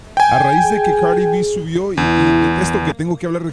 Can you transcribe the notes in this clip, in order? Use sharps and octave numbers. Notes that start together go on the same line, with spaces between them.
G5 G#5
G#4
E2 E4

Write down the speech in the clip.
a raíz de que Cardi B subió, y, y detesto que tengo que hablar de